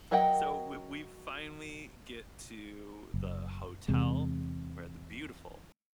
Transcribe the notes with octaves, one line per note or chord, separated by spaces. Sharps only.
F#3 A#4 D#5 F#5 G5
F#1
E2 C3 G#3